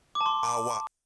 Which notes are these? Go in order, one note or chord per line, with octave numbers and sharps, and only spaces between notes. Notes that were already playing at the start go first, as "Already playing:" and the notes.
D6
A5
C6